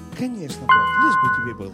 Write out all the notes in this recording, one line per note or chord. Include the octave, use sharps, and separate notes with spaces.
C6 F#6